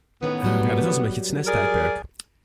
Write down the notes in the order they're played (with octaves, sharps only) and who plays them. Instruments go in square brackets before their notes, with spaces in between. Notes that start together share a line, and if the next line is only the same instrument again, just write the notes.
[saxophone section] A2 B3 [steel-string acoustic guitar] D#3 E3 C#4
[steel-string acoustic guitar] F#3 G3
[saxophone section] G#4 A#4 D5